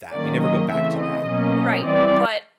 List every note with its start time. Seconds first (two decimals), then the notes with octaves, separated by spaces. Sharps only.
0.13 D#3 F#3 A#3 C#4 D5
0.42 D#5
0.70 C#3 E3 A3 C4 E5
0.99 D#5
1.28 B2 F#3 A#3 C#4
1.85 E3 G3 C4 D5